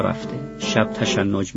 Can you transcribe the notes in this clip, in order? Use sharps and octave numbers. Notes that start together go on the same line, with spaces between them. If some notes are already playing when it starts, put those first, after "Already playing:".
Already playing: A3
D3 G3 A#3 D#4
G#3 A3 B3 E4 G4 C5
F#3 G#3 B3 E4 G4 C5